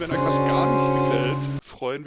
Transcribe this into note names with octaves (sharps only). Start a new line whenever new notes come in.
C#3 C#4 D4 F#4 G#4 C5 C#5